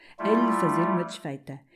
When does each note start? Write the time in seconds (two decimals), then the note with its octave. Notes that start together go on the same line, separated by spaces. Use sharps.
0.19 G3 A3 E4 F4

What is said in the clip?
Hei-lhe fazer uma desfeita.